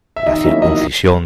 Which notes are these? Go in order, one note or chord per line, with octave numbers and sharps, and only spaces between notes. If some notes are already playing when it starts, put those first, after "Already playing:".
E5
D#3 D#5
F#3 A#3 C#4 E4 E5
D#3 D#5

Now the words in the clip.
la circuncisión